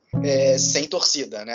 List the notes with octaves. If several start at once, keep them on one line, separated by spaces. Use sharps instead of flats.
B2 E3 C#4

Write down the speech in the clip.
é, sem torcida, né?